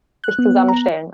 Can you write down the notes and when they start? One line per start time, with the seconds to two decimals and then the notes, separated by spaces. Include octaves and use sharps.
0.24 F#6
0.39 B3
0.68 A#5